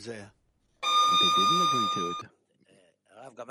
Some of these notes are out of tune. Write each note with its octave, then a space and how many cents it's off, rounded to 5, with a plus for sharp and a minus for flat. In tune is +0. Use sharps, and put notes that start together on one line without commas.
D#6 -40